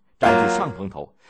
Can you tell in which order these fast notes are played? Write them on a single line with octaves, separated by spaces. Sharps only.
F4 A#3 F#3